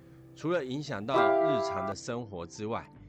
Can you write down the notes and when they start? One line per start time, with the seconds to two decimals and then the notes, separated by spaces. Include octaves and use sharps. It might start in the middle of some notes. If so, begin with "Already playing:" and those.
1.14 E4 G4 F5